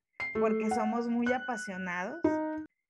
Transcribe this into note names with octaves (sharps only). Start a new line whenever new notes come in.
C7
A3
F#5
F#6
D#4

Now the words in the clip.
porque somos muy apasionados,